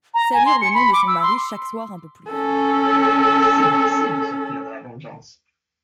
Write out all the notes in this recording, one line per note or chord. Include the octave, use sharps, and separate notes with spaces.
A#5
G#5
C6
C#7
B5
D6
E6
C6
C#4 A4